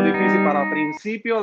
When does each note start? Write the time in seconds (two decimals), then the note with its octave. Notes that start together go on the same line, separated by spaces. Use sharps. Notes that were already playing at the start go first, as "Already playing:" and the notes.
Already playing: G3 B3
0.14 D#4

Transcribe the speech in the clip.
difícil para principios